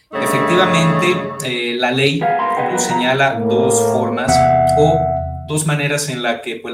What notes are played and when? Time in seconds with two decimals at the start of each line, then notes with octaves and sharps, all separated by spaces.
0.12 G2 C#3 A3 D#4
2.21 B3 G#4 F5
2.39 G#2 B2 A#4 F5 B5 C6
2.57 G#4 B4 D#5 F#5 G5
2.71 E3 F#3 F#4 A#4 B4
2.88 F3 A#5
3.32 A2 A#3
4.28 E2 C3 E5 F#5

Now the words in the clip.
Efectivamente, eh, la ley nos señala dos formas o dos maneras en las que pues,